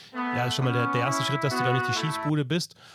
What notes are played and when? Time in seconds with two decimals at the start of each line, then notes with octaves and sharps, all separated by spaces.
0.14 A3 B3
0.60 B3 C#4
1.05 E4
1.51 B3 F#4
1.96 A3 E4